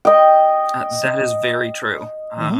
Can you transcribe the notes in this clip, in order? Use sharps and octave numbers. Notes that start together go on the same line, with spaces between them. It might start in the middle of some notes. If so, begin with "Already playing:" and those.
D#5 G5